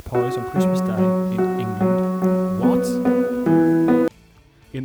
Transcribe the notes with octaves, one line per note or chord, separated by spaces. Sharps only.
F#4
F#3
F#3
F#4
F#3
F#3
B3
B3
E3
B3